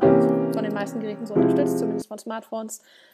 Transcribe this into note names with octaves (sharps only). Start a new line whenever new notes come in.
C3 E3 A#3 C#4 G4
C3 F3 G#3 E4